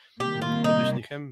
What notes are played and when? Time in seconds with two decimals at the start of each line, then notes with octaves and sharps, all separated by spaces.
0.20 C3 D#3 G3 A#3 G4
0.42 F4
0.64 D#4